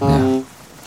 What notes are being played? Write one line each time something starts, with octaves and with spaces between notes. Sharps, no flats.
C#3
C3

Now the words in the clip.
네.